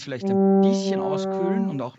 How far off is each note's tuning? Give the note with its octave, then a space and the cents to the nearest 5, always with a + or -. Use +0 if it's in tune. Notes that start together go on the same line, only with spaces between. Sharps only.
G3 -15
G3 -35